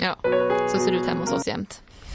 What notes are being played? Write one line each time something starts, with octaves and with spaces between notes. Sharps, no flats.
B2 F#3 B4
C#5
B4
G#4
B2 F#3
C#3 A#4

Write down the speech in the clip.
Ja, så ser det ut hemma hos oss jämt.